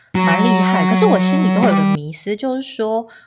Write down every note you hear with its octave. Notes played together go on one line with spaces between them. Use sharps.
F#3
G3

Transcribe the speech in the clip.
蛮厉害。可是我心里都有个迷思，就是说，